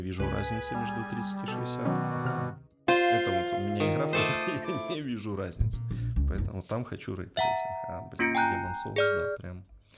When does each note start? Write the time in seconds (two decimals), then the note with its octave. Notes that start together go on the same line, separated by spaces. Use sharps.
0.20 C#2 G#4 B4 G#5
0.75 G3
1.48 B2 A4
1.85 D#3 F#3 C#4 F#4 D5
2.25 C3 F6
2.88 F4 C5 F5
3.80 D#3
4.13 A3 A4 C5 D6 D#6
4.63 E4 D6
5.60 A2
5.73 A#2
5.91 A#1
6.16 C#2
6.35 F#1 C2
7.37 E5 F#5 A#5
8.19 A#3 C#4 F4 A#6 C#7 D7
8.35 G5 G#5 A#5 F#6 G6
8.96 G#4 D5 F6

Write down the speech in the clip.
вижу разницы между 30 и 60, поэтому... Это вот у меня игра, в которой я не вижу разницы. Поэтому там хочу ray tracing. А, блин, Demon Souls, да, прям,